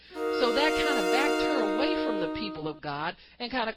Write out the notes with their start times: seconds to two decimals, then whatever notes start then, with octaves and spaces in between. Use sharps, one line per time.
0.16 D#4 F#4 A#4 F5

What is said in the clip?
So that kind of backed her away from the people of God and kind of